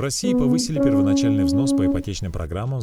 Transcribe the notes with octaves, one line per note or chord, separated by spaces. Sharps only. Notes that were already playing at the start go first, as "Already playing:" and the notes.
B3
C#4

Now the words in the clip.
России повысили первоначальный взнос по ипотечным программам